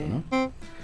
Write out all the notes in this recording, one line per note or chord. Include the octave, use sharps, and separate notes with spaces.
C4